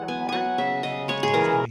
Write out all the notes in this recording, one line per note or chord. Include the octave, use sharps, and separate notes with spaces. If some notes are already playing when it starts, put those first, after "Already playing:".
Already playing: E3 G#3 F#5
B3 G#5
F#3 F#5 G#5
C#3 E5
C#3 D#5
G#3 C#5
G#4
E3 A#4